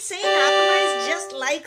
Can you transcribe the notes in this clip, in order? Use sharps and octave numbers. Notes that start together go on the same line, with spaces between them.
G4 D5